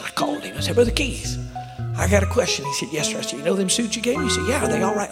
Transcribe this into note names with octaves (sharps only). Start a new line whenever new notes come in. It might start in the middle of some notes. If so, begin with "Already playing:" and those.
D4
G#6
G2
A1
B2
F#5
A#2
F2
D#6
G#4
B5
A3
F2 F#4 C6 D#6 F#6 C7
B2 A3 G#4 G5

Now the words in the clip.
I called him. I said, Brother Keys, I got a question. He said, Yes, sir. You know them suits you gave me? He said, Yeah, are they all right?